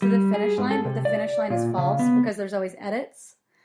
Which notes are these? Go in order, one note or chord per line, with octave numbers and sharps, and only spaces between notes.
G3
G#4
G#2
A4
C3
D5
A#2
C#3
B3